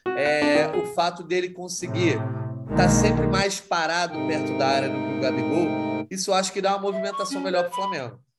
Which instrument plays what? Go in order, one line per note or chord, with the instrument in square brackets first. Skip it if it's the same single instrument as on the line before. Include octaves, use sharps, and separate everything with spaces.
[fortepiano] F#4
F#5
D4
D#3
G#4
[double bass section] A2 C3
B1 D3 D#3 G#3 A#3
[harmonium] G#2 C3 A3 D#4 A#4 G5
[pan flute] E5
C#6
C#4
C5
B5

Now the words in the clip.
É, o fato dele conseguir estar tá sempre mais parado perto da área do que o Gabigol, isso eu acho que dá uma movimentação melhor para o Flamengo.